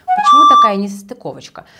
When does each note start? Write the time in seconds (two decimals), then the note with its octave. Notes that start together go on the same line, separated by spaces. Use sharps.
0.08 F#5
0.17 G#5
0.25 D6